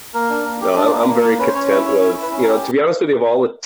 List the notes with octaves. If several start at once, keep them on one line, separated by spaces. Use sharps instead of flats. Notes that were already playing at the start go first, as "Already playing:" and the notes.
A#3 A#4
D4
A#3
G4
D4
A#3
A#3
A#3
C#4 B4
C5
C#4 C#5
E4 C#5
C#4 C#5
E4 C#5
E4
B4
C#4
A#4
G4